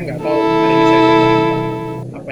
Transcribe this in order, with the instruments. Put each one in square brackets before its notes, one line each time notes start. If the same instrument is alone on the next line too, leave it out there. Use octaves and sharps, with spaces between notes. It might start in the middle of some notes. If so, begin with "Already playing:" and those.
[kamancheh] E4 A4